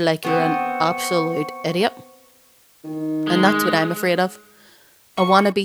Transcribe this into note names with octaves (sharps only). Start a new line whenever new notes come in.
B3 C4 C#6
D#3
G#3
C#6